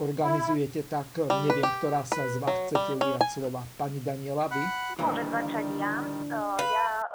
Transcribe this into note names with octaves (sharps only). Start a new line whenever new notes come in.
E4
G3
B4
G4
B4
F#3
G3
C#4
G#5
F#5 B5 F#6
D2 A#2 D#3 E3 G3 D4
B4 F5